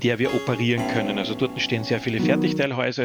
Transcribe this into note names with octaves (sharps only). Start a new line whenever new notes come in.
C#4 G#4
B1 A2 C#4 B5
D#3 F#3 B3